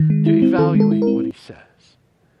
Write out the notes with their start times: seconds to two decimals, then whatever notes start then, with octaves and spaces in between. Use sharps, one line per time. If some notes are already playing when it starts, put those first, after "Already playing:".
Already playing: D#3
0.10 G#3
0.26 E4
0.42 C4
0.58 D#3 A4
0.75 G#3
0.80 A4
0.91 E4
1.02 A#4
1.07 C4